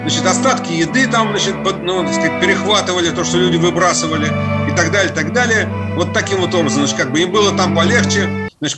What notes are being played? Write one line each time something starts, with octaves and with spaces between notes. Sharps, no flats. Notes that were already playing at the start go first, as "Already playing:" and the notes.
Already playing: A2 G3 B3
G4
D2 D3 A3 B4
G2 G3 B3 E4
E2 B2 B3 A4
D5
G2 D3 A3
G2 E3 A3
B4
A2 A3 G4
G2 D3 G3 E4
A4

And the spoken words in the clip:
значит, остатки еды там, значит, под, ну, так сказать, перехватывали то, что люди выбрасывали и так далее, так далее. Вот таким вот образом, значит, как бы им было там полегче, значит,